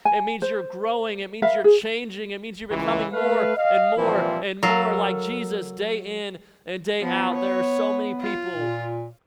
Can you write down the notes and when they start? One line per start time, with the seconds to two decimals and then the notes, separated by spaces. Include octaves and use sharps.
0.05 G#5
0.42 C5
1.42 A#4 E5 F5 B5
1.64 G#4
2.71 C#2 E3
3.13 A3 B4 F5
3.57 D#5 F5
3.96 A#2 E3 F3 G3 C4 E4
4.63 F#3 A4 A#4 F5
7.01 F3 B3
7.34 C#5
8.21 F4
8.52 A#2